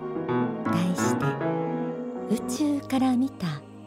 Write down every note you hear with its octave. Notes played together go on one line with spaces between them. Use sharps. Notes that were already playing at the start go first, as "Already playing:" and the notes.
Already playing: F#4
E3
B2
A3
A2 C#4
A3
A2
B2
C#4
C#3
E3 A4
B3
B3
F#3
B3